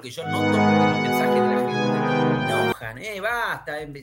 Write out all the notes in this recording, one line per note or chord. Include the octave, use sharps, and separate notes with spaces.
G#2 D#3 G#3 B3 F#5
B2 G#3 B3
C3 D#3 G#3 B3 G#5
G5
A2 F#3 A#3 G5